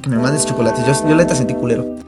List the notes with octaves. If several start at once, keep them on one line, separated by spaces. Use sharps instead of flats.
A3 B3 D#4 G4 B4 D#5
B3 D#4 G4 B4 D#5